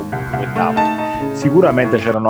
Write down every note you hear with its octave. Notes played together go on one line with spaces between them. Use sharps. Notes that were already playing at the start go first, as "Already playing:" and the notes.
Already playing: D#2
C2
C2
A3
D#4 A5
D#4
C#3
C#4
E4
A2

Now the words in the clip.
comunque il Napoli. Sicuramente c'erano